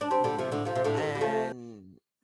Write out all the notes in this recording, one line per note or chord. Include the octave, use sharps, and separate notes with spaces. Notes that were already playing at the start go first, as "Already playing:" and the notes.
D4
G3 C4
D3 G3
C3 F3
A2 D3
C3 F3
C3
A2 D3
C3
A2
G3
F3 A3